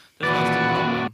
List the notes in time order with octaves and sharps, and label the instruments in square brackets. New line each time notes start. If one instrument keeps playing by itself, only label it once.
[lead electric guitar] D#2 A#2 [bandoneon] E3 B4 F#6 [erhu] F#4 [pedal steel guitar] D5